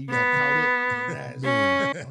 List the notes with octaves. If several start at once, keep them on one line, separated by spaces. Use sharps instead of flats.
B3
C#4